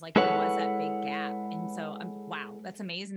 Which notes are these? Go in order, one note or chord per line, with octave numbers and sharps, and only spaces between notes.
G#3 E4 A4 B4 C#5 F#5